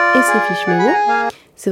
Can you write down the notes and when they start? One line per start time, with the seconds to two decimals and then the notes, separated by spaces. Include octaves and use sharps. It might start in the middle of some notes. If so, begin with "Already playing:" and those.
Already playing: F4 D5
0.28 G#4
0.67 G#4 F#5
0.79 B5
0.87 A#5
0.93 G#5
1.07 A#3 F5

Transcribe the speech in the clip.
et ses fiches mémo. C'est